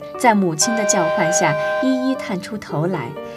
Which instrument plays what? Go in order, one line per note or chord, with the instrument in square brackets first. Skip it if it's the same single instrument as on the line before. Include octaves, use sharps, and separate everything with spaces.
[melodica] G#3 G5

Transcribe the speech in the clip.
在母亲的叫唤下，一一探出头来，